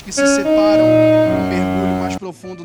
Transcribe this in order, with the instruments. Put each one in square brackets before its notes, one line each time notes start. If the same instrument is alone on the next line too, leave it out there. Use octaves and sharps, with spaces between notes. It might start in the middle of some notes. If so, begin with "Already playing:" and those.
[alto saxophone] C#4
D#4
[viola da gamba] A#2
F#2